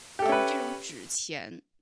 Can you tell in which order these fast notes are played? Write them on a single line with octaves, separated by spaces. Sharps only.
G4 A4 E5 C#4 B4